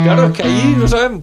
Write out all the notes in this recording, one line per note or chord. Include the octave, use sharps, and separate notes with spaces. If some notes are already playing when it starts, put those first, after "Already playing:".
Already playing: E3
B2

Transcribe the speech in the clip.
Claro, es que ahí no sabemos.